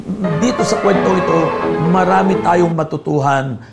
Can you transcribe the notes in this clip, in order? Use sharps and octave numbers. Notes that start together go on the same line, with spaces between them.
G#2 F3 G#3 D#5
D5
C#5
D5
F5
D#5
E5
F#5
E2 C#3 F3 G#3 B3 D5
C#5
C5
C#5
C5
B4
A4
C#3 E3 G#3 B3 G#4
G#4
A#4
A4
A2 E3 A3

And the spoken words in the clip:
dito sa kwentong ito, marami tayong matutuhan